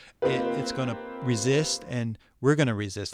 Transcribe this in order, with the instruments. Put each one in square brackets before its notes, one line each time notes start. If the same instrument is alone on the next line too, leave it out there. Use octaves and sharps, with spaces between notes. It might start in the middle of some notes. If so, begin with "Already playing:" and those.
[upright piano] A#3 C4 D#4 F4 G4 B4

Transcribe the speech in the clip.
It, it's going to resist, and we're going to resist.